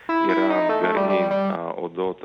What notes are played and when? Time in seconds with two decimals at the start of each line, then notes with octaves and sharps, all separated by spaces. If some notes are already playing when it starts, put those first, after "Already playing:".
0.09 E4
0.29 E4
0.50 D#4
0.69 A3
0.83 A3
0.96 G3
1.09 G3
1.31 G3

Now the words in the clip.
איראן, גרעין, ההודעות